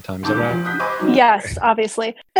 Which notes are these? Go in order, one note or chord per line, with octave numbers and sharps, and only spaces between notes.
C#2 D#3 A5 D6 G6
E2
F3
D#6 F#6 G6 B6
C5 D#5 G#5 B5 C#6 D6
C#3 E3 F#3 D#4